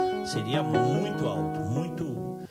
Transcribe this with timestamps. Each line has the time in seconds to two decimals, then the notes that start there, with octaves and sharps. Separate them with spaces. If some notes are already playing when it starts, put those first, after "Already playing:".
Already playing: C#4 F#4
0.13 G#3
0.33 D#3
0.54 D#3
0.73 C#4 F#4
0.94 G#3
1.14 D#3
1.36 D#3
1.56 E4
1.76 B3
1.96 F#3
2.17 F#3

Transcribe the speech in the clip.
seria muito alto, muito